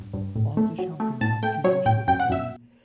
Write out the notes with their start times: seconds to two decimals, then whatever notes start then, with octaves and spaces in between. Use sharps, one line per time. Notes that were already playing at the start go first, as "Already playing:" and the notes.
Already playing: G2
0.13 G2
0.35 A2
0.57 A3
0.79 F#3
1.00 A3
1.21 A2 A5
1.43 A3 G5
1.64 F#3 C#5
1.86 A2 G5
2.07 F#2 G5
2.20 F#5
2.29 F#2 E5